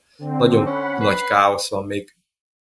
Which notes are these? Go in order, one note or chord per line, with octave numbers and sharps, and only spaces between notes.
D3 C4
C#4 F#5 B5
B4 C7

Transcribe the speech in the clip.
nagyon nagy káosz van még,